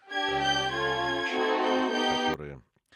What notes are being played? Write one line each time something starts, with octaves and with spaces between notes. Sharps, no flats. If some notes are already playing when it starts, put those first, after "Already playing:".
D4 G4 G#6
G6
C#4 F4 A4 G#6
A3 C4 D#4 F#4 A4
G6
B3 D#4 G4 G6